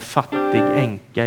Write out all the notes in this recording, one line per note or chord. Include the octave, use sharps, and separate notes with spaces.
G3 C4 D4 G4
D4